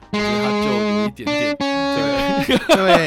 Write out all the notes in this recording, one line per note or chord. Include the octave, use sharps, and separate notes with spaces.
G#3
D4
C#4